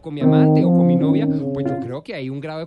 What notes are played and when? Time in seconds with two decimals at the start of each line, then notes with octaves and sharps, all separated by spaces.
0.21 D#3 C4
0.61 F3
0.99 D#3 C#4
1.38 C#3
1.66 F4